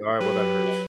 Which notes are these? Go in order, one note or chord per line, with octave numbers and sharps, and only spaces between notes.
F#3 G4 B4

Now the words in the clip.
All right. Well, that hurts.